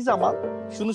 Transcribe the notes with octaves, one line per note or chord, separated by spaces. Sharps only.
G2 C5 E5
A#4 D5
G2
A#4
A3 A#4 D5
G2